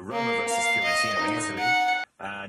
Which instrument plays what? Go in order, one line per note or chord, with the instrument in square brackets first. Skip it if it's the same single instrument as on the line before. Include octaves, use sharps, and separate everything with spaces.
[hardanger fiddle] A#3
F5
D#5
D#4
F#5